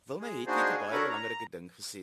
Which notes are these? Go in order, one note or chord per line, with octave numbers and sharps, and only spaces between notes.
G#3
A#3 D4 D#4 F#4 G#4 C5
G#5
D4 F#4 A4 A#4 C#5 B5
A#5